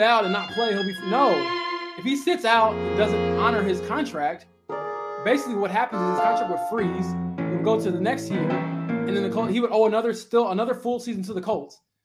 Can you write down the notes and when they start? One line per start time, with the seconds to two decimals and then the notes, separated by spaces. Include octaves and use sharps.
0.20 F5
0.51 G#6
1.01 F4 C6
2.56 F2 A#3 G#4
4.69 G#4 A#4 D5
5.92 D4 F4 A4
6.18 F5
6.78 F2 F#4
7.38 A2 E3 C#4
8.30 D#3 G3 B3
8.50 E3 C#4 E5 G5
8.89 A2 A#3
9.39 E2 A#2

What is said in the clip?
out and not play. He'll be free. no. If he sits out and doesn't honor his contract, basically what happens is his contract would freeze. It would go to the next year, and then the Col- he would owe another still another full season to the Colts.